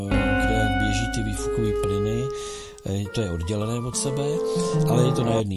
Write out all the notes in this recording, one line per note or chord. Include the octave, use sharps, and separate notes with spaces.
G#1 C4 C#4 F#5
G#4
A#4
B5
D6
A3
B4
C4
F3
D#3
E1
C#2